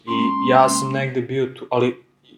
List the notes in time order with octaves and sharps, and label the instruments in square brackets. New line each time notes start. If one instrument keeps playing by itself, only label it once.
[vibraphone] G#3 A#3 C#4 [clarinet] C6